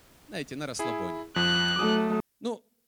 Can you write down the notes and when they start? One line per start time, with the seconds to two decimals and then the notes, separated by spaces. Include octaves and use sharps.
0.79 E4 G#4
1.36 F2 F3 F#6
1.76 F#3 A3 D6 D#6